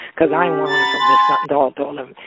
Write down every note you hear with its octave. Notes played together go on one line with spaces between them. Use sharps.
C#4 G4
F#5 A#5 B5 A6
G#5 C6 F#6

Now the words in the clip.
Because I ain't want to miss nothing to all, to all them.